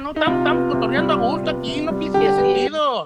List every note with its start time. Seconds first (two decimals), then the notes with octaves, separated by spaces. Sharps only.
0.16 D#4
0.27 C3 F4
0.51 B3
0.73 C3
0.97 G3
1.21 C3
1.44 B3
1.68 C3
1.90 G3
2.14 D3 G4
2.38 B3